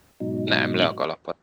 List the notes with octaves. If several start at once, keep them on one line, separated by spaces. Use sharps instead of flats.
G#2 B2 F#3 D#4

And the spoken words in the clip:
Nem, le a kalapot